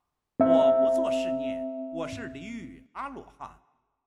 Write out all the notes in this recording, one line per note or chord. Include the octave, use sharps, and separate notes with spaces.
C4 E5